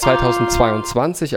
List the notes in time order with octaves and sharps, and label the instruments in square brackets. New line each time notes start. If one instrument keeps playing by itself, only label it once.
[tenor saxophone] F4 [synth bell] A#5 D6 G6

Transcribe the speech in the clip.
2022,